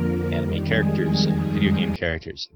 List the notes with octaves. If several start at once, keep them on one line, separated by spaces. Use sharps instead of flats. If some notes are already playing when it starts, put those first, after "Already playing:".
Already playing: F2 D3 F3 A#3 A#4
F2 D#3 G3
G#3 G#4